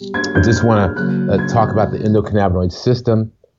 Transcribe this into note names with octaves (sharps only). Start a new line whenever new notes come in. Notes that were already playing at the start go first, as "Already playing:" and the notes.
Already playing: B2 G3
G#6
G6
F6
F6
C#3 F#3 A#3 F#6
G#6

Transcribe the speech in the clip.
I just want to uh, talk about the endocannabinoid system